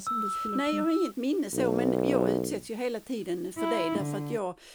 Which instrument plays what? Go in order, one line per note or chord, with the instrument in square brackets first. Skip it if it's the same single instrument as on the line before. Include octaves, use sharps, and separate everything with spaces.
[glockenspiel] E6
[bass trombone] B1
[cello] E4
D3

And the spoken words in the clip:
som du skulle Nej, jag har inget minne så, men jag utsätts ju hela tiden för det därför att jag